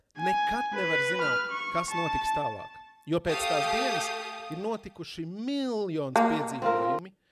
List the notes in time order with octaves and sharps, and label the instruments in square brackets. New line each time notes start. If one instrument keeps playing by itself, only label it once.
[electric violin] G#5
B4
F6
C#6
A5
[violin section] A3 G4 A4 F5 D#6 G6
[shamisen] A#3
[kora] C4 F4 A#4